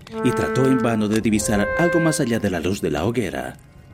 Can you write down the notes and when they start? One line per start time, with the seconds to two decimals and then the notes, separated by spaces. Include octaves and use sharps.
0.10 A3
1.34 C5